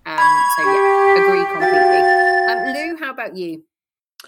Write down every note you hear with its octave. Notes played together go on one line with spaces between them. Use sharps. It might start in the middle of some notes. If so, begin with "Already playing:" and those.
B5 C#6 G#6
G4 C#6
F#4 F5 G5 A6